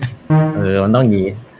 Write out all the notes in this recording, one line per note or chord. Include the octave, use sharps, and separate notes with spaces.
D#3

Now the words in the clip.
เออมันต้องยี